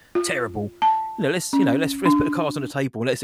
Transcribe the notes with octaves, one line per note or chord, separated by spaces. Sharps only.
F4
A5
C#4
D4